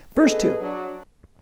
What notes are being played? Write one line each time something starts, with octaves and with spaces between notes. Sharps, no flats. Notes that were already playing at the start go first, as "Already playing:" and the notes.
B2 G#4 A4 B4 D#5
F#3 D4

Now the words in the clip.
Verse 2.